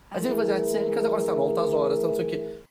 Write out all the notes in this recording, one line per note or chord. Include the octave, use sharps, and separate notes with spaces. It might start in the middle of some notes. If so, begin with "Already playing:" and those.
E3 A3 E4 G#4 A#4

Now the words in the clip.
Aí você vai fazer artes cênicas, agora você tá no altas horas, tá não sei o quê.